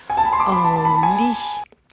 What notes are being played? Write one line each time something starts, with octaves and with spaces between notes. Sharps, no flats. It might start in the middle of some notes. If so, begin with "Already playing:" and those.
G#5
A5
B5
C6
D6
B5
A5
A5
B5
A5
G#5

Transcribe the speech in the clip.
on lit